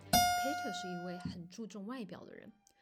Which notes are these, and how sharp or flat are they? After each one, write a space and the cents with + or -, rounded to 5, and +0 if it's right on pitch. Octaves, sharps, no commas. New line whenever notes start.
F5 +35